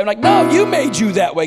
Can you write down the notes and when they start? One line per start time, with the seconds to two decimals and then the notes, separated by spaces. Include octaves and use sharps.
0.23 B2 E4